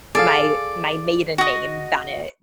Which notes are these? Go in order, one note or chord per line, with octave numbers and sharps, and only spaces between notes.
G#4 A4 D5 F5
F#4 D#5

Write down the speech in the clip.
My my maiden name, Bennett,